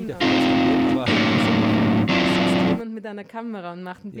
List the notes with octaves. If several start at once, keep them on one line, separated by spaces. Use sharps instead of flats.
C4 D#4 F4
A2 F#3 A#3 C#4 D#4
F#3 C4 D4 E4 F4